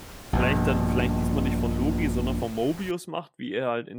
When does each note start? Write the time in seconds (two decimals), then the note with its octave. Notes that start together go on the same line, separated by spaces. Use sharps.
0.33 A#1 G2 B2